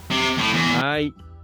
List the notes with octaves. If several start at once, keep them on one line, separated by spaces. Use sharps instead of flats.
C3
A2
E2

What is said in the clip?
はい。